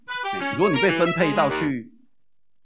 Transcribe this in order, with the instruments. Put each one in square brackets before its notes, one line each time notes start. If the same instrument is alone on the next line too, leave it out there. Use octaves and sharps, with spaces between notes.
[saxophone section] B4
G4
C#4
C#5
A#4
E3
E5
G#3
G#3
D#2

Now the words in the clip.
哎，如果你被分配到去